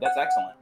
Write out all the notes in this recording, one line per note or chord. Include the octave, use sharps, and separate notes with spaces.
F#5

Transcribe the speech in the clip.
that's excellent.